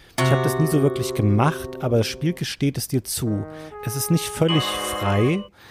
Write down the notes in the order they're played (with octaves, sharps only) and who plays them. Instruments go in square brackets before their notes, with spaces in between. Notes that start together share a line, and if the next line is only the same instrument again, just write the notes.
[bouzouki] C3 F#4
[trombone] D#3
G#4
[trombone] G#2 [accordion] F#4 G#4 C6 [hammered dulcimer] B4 C5 D5 [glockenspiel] F#7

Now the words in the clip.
Ich habe das nie so wirklich gemacht, aber das Spiel gesteht es dir zu. Es ist nicht völlig frei.